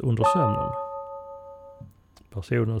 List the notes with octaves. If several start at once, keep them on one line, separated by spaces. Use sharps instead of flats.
C#5 A5 D#6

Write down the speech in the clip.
under sömnen? Personen